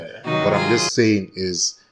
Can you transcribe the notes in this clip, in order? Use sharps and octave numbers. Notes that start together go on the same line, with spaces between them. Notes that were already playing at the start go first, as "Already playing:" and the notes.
C3 D#3 F#3 D#4 F#4
F4 G#4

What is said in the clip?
Yeah. But I'm just saying is